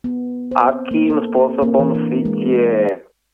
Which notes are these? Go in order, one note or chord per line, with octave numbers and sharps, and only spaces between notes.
B3
C5
C4
A#3
A4
C4
A#3
E3
D4
G#3